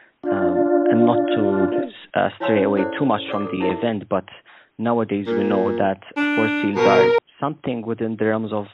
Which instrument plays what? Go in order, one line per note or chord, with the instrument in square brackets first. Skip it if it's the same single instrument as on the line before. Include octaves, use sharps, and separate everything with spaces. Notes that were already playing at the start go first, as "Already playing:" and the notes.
[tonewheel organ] D4 F4
[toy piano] E4 C#5 F5 G#5 C6 E6
C#4
E4 G#4 A4 C5 D5 F#5
G#4 D5 F#5 D6
A4
D#4 E4 G4 A#4 E5 F#5
[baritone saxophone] A#2
D4
[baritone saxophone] B2 [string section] A#4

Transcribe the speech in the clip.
Um, and not to uh, stray away too much from the event, but nowadays we know that force fields are something within the realms of